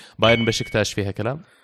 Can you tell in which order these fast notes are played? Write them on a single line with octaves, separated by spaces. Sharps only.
F#7 G7 C#7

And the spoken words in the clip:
بايرن بشكتاش فيها كلام؟